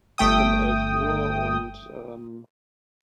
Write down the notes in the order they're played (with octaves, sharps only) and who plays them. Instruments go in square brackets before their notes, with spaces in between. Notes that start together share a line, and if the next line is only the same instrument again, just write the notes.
[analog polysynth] G1 A3 G5 D#6